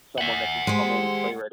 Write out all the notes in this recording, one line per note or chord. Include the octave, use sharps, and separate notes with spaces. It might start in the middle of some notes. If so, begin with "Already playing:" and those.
E5 F#5
G#3 G4 C5